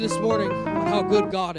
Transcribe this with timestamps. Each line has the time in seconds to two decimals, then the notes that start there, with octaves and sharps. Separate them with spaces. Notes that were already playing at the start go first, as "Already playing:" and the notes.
Already playing: E3 D4
0.11 C5
0.30 A2 C#5
0.46 B4
0.51 C5
0.66 G3 D#4
0.76 E4
0.86 F4
0.97 F#4
1.10 D#4
1.15 G#4